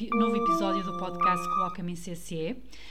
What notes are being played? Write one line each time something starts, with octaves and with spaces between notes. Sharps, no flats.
A#3 D6
E4
F3
D6 D#6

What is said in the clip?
novo episódio do podcast Coloca-me em CC.